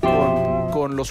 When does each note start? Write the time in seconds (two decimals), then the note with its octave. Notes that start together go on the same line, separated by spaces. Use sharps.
0.03 F#2 B2 F3 G4 C5 E5 C6